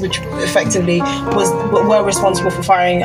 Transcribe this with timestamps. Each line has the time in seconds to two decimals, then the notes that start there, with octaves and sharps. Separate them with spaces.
0.10 C5
0.32 D4
1.00 C#4
1.26 A#3
1.42 A#4
1.60 A5
1.75 A#4
2.15 F4
2.35 C5